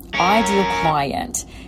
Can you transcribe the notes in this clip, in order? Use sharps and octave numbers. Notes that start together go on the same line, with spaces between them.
C#4 A#4